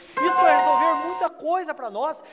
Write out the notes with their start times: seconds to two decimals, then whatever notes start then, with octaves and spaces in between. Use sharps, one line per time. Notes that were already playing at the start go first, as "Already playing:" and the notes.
0.17 C5
0.27 F#5
0.38 C5
0.48 A#5
0.59 A#5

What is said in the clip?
Isso vai resolver muita coisa para nós.